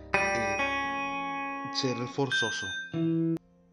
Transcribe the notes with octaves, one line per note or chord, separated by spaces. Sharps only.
G3 D#7
C#4
G6
E3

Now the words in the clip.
eh, ser forzoso.